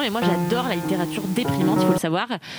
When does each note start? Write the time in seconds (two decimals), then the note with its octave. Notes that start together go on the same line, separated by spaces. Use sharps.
0.22 F3
0.83 D#3
1.45 C#3
1.60 D#3
1.76 F#3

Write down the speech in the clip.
Mais moi j'adore la littérature déprimante il faut le savoir.